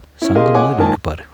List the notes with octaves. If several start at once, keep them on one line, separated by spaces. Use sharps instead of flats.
C#4 E4
G4 G#4 A#4 D#5 F5 C6
C#5 D#5 F#5 G#5 D6
A#1 G#2 D#3 A#4 G#5 A5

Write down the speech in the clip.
சங்கு மாதிரி இருக்கு பாரு.